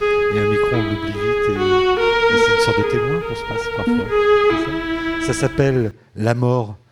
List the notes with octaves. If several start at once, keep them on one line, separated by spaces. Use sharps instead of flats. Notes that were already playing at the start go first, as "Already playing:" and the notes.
Already playing: G#4
G#4
E4
G#4
F#4
A#4
G#4
A#4
G#4
E4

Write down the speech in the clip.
et un micro, on l'oublie vite. Et, oui. Et c'est une sorte de témoin qu'on se passe parfois. Mmh. C'est ça? Ça s'appelle La mort,